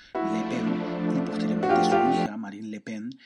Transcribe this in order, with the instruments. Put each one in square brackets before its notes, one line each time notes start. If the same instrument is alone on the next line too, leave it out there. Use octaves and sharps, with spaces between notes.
[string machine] F3 A3 D4 [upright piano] E4 F#4
[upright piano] F#4
F4 G4
F4 G4